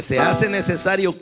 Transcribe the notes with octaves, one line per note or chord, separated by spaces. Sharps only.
B3 G4 E5 G#5